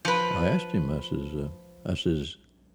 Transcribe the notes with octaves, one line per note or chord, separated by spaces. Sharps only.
F3 B4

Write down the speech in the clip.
I, I asked him. I says, uh, I says,